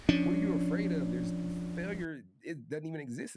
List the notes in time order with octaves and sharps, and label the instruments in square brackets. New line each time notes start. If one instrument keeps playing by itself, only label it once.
[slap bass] F3 C#4 D4